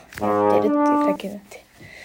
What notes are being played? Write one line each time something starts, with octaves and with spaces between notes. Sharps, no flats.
G#2
D4